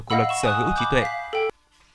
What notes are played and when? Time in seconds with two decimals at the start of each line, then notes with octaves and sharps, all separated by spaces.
0.10 D#5 F5 F#5 B5 E6
0.29 C#6 E7
0.43 G#5 D#6 F#6
0.76 B5 D6 G6
1.02 F5 B6
1.33 A4 G5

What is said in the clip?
của luật sở hữu trí tuệ.